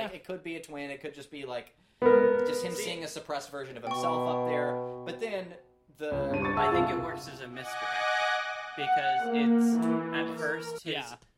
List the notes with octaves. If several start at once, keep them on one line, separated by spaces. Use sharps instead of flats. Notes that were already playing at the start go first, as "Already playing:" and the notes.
B3 A#4
B2 G5 C#6
C#2
G2 D4 D#7
C#6 A6
G#4 E5 F#5 A5 E6
C2 F4
D#5 F#5 G#5 D6 F#6 A#6
F#5
A#3
E3
A#4